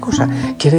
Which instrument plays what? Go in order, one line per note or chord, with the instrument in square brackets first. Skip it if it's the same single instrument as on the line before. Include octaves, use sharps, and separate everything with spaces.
[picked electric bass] D4
B2 C#4
C4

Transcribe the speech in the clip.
cosa. Quiere